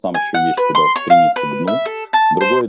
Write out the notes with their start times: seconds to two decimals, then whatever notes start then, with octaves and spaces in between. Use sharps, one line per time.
0.14 G#5
0.34 F#5
0.57 B4
0.75 C6
0.96 C#5
1.10 F5
1.36 B4
1.68 E5
1.85 A4
2.13 A5
2.41 C5